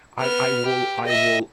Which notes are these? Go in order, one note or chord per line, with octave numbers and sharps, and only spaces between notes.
B3 F6
G4
D#5 E5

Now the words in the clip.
I, I will I will